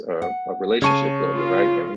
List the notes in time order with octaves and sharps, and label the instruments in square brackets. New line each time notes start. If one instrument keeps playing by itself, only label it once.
[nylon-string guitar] F#5
[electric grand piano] C#3 C#6 D#7 [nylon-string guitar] C#5 A5
[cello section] F4